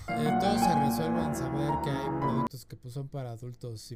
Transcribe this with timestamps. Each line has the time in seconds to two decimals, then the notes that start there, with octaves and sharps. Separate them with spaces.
0.08 A#2 F5
0.26 B1 F#5
0.44 A#2 G5
0.62 A#2 G#5
0.79 A#2
0.97 A#2
1.15 D2
1.32 E3
1.51 E3
1.68 D2 A#5
1.86 C#3
2.04 E3
2.22 A#2 B5